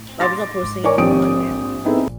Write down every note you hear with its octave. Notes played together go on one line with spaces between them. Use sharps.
C6 D6 A6 A#6
A#4 C#5 D5 G#5 C#6 D6
A#1 C4 G4 D#6 D7
B3 C4 D#4 E4 G#4 A4